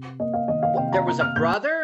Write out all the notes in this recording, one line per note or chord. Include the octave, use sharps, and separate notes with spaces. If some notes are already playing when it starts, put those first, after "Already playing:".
Already playing: C3
A#3 D#5
F5
D#3 D#5
F5
C3 G5
A#5
A#3 A#5
F6
A#2 G6